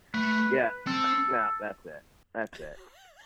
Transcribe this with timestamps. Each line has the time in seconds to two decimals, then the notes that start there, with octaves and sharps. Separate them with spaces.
0.14 A3 B4
0.87 C4 A4